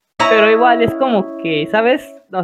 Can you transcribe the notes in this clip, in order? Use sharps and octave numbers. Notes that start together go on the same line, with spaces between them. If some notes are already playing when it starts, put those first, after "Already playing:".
C#4 E4 D#5 A#5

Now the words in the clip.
pero igual es como que, ¿sabes? O